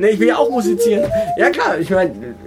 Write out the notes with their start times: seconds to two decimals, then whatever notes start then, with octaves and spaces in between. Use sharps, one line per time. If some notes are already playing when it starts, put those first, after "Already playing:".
0.18 E4
0.37 A#4
0.51 F#5
0.63 F4
0.78 A#4
0.96 D5
1.10 E5
1.26 F5
1.39 F4